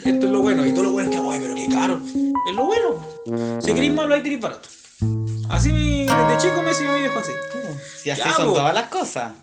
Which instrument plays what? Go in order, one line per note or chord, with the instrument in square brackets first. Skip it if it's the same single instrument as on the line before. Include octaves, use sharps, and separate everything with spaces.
[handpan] C4
C4
A#4
G#4
C4
[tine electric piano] C#4
B5
G5
A#4
[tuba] A#2
E2
[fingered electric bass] A2
A#1
[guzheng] D#3 A#3 C5 [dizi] C#5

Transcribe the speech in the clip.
Esto es lo bueno. Y todo lo bueno es que, güey, pero qué caro. Es lo bueno. Si queréis malo, hay tenéis barato. Así mi- desde chico me enseñó mi viejo así. Si así Ya, son po. todas las cosas.